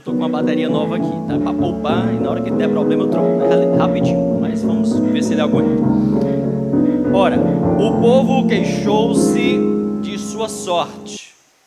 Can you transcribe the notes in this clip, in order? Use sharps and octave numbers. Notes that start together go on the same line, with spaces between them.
D#3 F#3 B3
D#3 F#3 B3
G2 E3 A3
G2 E3 A3
D2 D3 F#3
D2 D3 F#3
A#2 F#3 A3 C4
A#2 F#3 A3 C4
D#3 G#3 B3 D#4
D#3 G#3 B3 D#4
F3 A#3 C#4 E4 G#4
F3 A#3 C#4 E4 G#4
D2 C3 F3 A#3 C#4
D2 C3 F3 A#3 C#4
A2 F#3 A#3
A2 F#3 A#3
A2 F#3 B3 D#4
A2 F#3 B3 D#4
C#2 C3 D#3 G3 A#3
C#2 C3 D#3 G3 A#3
C#3 F#3 A3
C#3 F#3 A3
D2 D3 F#3 B3 D#4
D2 D3 F#3 B3 D#4
D#2 C#3 F3 A3 D4
D#2 C#3 F3 A3 D4
A2 F3 A#3
A2 F3 A#3
C#2 C#3 F3 A3 D4
C#2 C#3 F3 A3 D4
F#2 D#3 G#3 C4 F4
D#3 G#3 C4 F4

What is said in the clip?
estou com uma bateria nova aqui, tá? Para poupar e na hora que der problema eu troco. É rapidinho, mas vamos ver se ele aguenta. Ora, o povo queixou-se de sua sorte